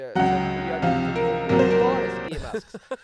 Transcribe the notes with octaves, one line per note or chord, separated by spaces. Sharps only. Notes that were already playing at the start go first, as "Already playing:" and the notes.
C#2 C#3 F#3 F#5
C#2 C3 F3 F5
A#4
C2 A#2 F#3 A#4
C5
A#4